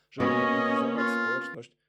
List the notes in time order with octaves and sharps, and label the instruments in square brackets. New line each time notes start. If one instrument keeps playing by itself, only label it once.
[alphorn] A#3 [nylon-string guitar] B3 F#4 [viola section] C#4 [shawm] D#5
[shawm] F4